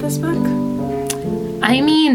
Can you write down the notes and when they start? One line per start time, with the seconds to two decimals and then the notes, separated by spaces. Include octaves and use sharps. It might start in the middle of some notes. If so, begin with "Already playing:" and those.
Already playing: D3 G3 B3 D4
0.32 G3 B3 D4
0.78 C#3
1.23 F3 A3
1.68 C#3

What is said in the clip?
this book? I mean,